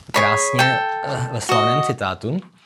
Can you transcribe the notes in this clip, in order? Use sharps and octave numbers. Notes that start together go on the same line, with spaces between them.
G#4 C#5 B5
A4 G5
F#4 D#5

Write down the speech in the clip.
krásně eh, ve slavném citátu,